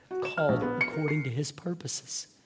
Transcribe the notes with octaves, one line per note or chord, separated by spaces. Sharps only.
F#4
E7
F6
A#1
B3
C#7
A#4
C7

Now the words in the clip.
called according to his purposes.